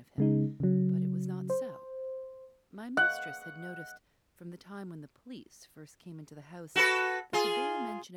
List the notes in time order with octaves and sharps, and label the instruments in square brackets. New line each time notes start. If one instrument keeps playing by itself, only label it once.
[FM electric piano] C#3 G#3 D#4
C#3 F#3
C5
[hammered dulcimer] F#5
[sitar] F#4 A4 B4
F4 G#4